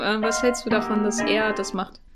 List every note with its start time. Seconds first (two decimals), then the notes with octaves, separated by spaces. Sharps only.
0.23 D#5 F5 F#5 C6 F6
0.71 A#3 G4 F#5 D#6 E6
1.18 D4 E4 G#4 D#5
1.40 G4 A4 C5